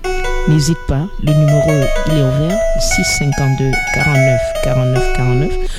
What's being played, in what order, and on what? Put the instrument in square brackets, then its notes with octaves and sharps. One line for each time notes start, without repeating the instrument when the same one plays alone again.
[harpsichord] F#4
B4
D#5
E5
C#5
D#5
B4
D#5
E5
F#5
G#5
F#5
G#5
F#5
E5
D#5
F#4